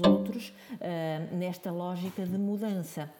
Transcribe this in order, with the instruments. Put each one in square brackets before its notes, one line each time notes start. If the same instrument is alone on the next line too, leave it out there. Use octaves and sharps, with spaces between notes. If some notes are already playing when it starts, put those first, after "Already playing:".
[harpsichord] G3 D4 D#4 C5 D5